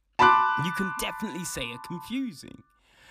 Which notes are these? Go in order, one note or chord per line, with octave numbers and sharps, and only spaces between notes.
A5 B5 C6 D6 F#6